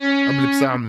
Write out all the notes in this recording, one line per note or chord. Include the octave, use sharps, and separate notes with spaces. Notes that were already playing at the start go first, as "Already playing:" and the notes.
Already playing: C#4